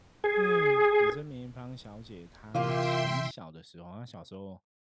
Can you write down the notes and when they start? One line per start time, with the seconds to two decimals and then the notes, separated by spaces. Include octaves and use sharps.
0.24 G#4
2.55 C3 E3 A#3 F4 G4 E5 G5 C6